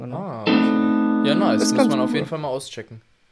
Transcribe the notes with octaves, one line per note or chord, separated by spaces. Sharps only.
A3 B3 C4 D4 D#4 A4